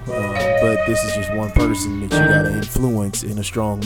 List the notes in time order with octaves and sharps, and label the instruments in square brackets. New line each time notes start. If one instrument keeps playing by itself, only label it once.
[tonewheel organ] F#4 B4 B5 [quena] D#5
[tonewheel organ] F#2 [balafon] C#5 F5
[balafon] D4
[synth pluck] D3 D#3 [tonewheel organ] E4 [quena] G6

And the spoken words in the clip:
Um, but this is just one person that you got to influence in a strong